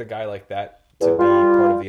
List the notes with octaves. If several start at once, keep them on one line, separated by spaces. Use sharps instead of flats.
E2
G3 F4